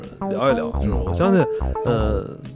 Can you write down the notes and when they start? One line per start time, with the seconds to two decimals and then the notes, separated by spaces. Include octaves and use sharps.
0.21 G3
0.50 A#3
0.74 C#2
0.92 B1
1.07 F2
1.23 A#3
1.40 A4
1.61 C2
1.75 A4
1.87 C#3
1.99 C2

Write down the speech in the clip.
聊一聊，就是嗯我相信，呃，